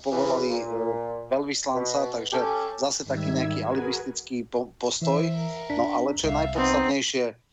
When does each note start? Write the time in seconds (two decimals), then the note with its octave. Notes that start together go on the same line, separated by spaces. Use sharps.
0.11 C#3 E3
0.49 A#2
1.74 B2
2.32 C#4 G4 A4
3.03 G#2 D#3 G3 E5 E6 G#6
3.61 F#4 G#4 A#4 B4 G#5
5.02 E3 C5 E5
5.36 A#4
5.70 D4 B6
6.24 C2 E5 F5
6.56 B3 C4 D#4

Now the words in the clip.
povolali veľvyslanca, takže zase taký nejaký alibistický po- postoj. No ale čo je najpodstatnejšie,